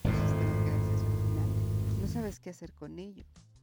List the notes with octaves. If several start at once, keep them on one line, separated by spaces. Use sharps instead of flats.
G#1 F2 A2